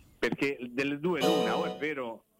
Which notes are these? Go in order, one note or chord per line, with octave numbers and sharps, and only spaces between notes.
F3 F#3 B3 D#4 A4 B4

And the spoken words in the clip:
Perché delle due l'una, o è vero